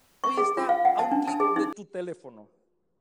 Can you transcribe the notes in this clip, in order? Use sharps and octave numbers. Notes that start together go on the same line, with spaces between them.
C#6
G#4
F4
F5
F#5
A5
D4
A5
G#4
D#4